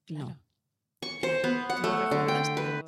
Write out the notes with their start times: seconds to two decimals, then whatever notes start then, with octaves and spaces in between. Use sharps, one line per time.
1.02 C#6
1.23 C5
1.44 B3
1.70 F#5
1.84 A3
2.11 D3
2.28 G5
2.57 B4